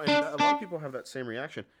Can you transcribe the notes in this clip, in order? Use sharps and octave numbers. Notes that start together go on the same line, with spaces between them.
D4
D4